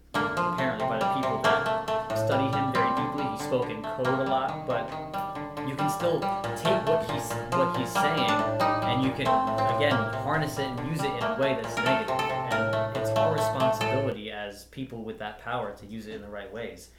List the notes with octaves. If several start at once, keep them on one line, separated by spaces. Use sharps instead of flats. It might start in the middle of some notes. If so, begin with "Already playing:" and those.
D3 A#3
F3
A3
C3
G3
C3
A3 A#3
A3
A3
A2
G3
G3
G3 C4
D3
G3
D3
D3
A3
C3 A#3
G3
D#3
C3
D#3
G3
D3
D3
G3
A#2
G3
A#2
A#2 A3
A3
A#2
A#2
F3
A#2
G3 A#3
G3
D4
A2
G3 D#4
G3
A#2
A3 C4
A2
C4
A2
C3 A#3
C3
C3
G3
D3
G3
A3 A#3
A3
A#2
A#4
A3 A4
C3
A4
C3
A2 A#4
A3
A2
A3
A3
A3
A2 A4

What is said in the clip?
Mhm. apparently, by the people that study him very deeply. He spoke in code a lot, but you can still take what he's what he's saying and you can again harness it and use it in a way that's negative and it's our responsibility as people with that power to use it in the right ways